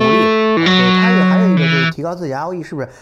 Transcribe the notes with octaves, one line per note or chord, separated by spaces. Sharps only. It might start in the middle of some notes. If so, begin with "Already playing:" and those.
Already playing: A3
E3
F#3
E3